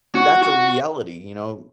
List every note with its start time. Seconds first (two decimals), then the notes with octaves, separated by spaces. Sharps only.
0.15 F#4
0.43 F#4